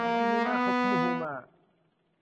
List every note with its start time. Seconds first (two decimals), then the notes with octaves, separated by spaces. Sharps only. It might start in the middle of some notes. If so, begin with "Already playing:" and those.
Already playing: A#3
0.45 B3